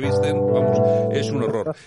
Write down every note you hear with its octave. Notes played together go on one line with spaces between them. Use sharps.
G2 B2
A2
B2
A2